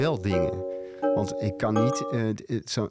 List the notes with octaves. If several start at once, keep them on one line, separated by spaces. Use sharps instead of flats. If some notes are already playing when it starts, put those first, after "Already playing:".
Already playing: C#4 F#4 A#4 C#5
C#4 F#4 A#4 C#5
D4 A#4 C#5
D4 A#4 C#5 D6
D6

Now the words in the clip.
wel dingen. Want ik kan niet uh,